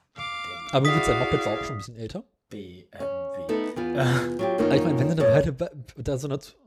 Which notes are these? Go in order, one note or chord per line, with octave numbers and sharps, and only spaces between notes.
F5 D6
E4 F#4 G#4 D5 F5 D#6 B6
C#4
A3 B3 D#4 E4 A4
E2 B3 F4
F#3 F4 G4
F#2 D#3 A#3 C#4 D#4 F4
G2 A#3 C#5 D#5 A5